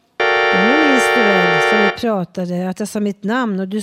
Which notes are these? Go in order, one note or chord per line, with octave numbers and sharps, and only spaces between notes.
F#4 A4 A#4 D5 F5 G5